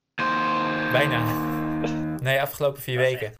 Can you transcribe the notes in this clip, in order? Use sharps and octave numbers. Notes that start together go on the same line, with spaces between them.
D#2 C5